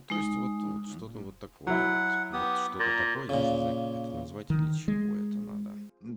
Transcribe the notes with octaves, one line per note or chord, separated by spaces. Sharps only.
G#3 D#4
F#3 E4 F#5
B3 G4 D#6
A#2 A#5
A#2 C#3
D#3
G#3